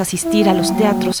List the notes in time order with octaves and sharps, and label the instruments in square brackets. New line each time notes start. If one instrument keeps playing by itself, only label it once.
[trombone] E4
[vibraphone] G3
F#3
A#3
[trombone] F#3 [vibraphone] G3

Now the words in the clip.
asistir a los teatros,